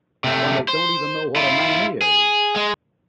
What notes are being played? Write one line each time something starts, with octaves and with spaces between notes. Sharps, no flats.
C3 A3
C5
E4 F4
G#4
G#3